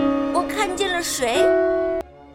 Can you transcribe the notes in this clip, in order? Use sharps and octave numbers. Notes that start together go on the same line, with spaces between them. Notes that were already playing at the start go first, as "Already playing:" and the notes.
Already playing: C#4 D#4
E4 F#4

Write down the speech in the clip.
我看见了谁？